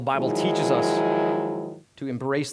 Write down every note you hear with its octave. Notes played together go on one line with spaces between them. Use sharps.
D#3 F3 F#3 G#3 D#4 E4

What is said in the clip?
Bible teaches us to embrace